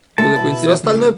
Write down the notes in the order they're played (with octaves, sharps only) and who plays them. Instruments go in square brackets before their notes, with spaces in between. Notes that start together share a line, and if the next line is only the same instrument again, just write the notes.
[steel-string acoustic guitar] G#3 A3 A4 [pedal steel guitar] A5
[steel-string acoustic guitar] B2 B3 E4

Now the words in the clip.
Тут такой Все интересный остальное момент.